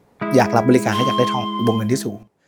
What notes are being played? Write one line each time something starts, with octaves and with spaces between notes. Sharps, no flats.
G#3 E4
C6